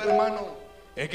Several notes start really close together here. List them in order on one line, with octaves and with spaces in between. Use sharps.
G#4 E5 F#5